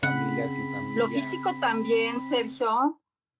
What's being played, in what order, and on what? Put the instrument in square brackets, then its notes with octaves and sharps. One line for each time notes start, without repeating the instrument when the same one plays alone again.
[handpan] C#3 [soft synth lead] C4 [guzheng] F#5 [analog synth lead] B5